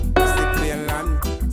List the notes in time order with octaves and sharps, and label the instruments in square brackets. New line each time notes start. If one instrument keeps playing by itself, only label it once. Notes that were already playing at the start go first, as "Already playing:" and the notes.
[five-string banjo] F#4